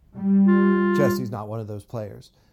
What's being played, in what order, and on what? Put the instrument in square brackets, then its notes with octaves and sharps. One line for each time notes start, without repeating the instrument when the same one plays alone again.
[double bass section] G3
[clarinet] F4